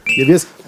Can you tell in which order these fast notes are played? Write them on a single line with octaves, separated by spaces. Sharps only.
D7 E7 F7